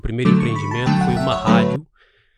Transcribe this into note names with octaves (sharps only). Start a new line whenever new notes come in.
D3 F#3 A3 D6
C#6
B5
A5
D3 F#3 A3 G5
F#5
E5
C#5
D3 F#3 A3 B4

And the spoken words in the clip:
primeiro empreendimento foi uma rádio